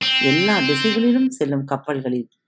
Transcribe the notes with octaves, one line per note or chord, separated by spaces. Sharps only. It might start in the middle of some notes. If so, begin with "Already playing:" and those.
C4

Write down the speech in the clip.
எல்லா திசைகளிலும் செல்லும் கப்பல்களில்